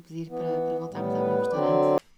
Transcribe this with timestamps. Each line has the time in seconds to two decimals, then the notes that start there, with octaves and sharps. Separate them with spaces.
0.28 E3 B3
0.89 A2 G3 B3
1.20 B4
1.50 D3 F#3 C4 D5